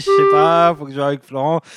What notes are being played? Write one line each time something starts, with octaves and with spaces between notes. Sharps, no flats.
G4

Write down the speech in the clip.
sais pas, faut que je joue avec Florent.